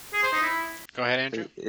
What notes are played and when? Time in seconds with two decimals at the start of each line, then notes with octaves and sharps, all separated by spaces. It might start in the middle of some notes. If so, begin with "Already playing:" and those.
0.14 G#4
0.23 C5
0.33 D#4
0.43 E4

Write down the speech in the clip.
go ahead, Andrew.